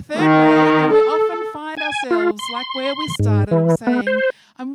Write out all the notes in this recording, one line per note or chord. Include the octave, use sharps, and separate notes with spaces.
D#3
A4
G#5
F4
C6
G#2
E3
B3
C5